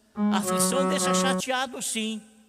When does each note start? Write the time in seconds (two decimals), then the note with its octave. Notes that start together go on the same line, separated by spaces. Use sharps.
0.16 G#3
0.44 F#3
0.73 F#3
1.01 F#3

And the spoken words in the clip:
A aflição deixa chateado sim.